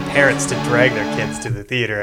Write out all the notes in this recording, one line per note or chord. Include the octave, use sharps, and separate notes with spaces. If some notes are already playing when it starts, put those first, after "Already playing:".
Already playing: D3 F#3 C#4
D5
D3 A3 D4 G#5